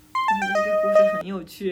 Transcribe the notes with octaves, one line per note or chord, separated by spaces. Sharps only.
C6
A5
G5
D#5
D#5